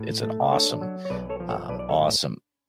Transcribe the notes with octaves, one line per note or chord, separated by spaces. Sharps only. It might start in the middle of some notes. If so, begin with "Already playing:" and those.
Already playing: A2
A3
D5
D4 A4 C#5
F#3
C#5
B1 B4 D5
A4 C#5
F3
A4 C#5
B1 B4 D5
D5
A4 C#5
A2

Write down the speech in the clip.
it's an awesome, um, awesome